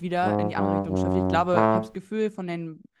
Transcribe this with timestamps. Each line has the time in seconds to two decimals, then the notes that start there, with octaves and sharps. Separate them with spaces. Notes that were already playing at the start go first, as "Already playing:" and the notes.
0.24 G#2
0.57 G2
0.89 F#2
1.54 A2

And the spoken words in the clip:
wieder in die andere Richtung schifft. Ich glaube, ich habe das Gefühl, von den